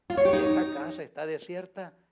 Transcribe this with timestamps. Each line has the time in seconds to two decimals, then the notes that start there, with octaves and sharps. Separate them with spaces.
0.10 F4
0.17 C#5
0.25 G4
0.33 D#4